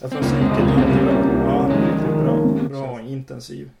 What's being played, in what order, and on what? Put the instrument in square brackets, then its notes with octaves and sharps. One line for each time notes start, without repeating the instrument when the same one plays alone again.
[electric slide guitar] C4
[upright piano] C#2 [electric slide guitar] A#3 C#4
[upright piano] C3 [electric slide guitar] G#3 C4
[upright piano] C#2 [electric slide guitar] F3 G#3
[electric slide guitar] G3 A#3
[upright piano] C3 [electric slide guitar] G#3 C4
[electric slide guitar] G3 A#3
[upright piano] C#4
C2
C2
C#4
[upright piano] D#3 [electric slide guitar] F3 G#3
[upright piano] D#3
D#3
A#3
C3